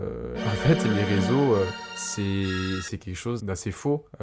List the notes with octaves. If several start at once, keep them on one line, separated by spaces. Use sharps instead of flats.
F#3 A3 A#4 D5 F#5 G6
A#5 F6
E6 F6 G#6 A#6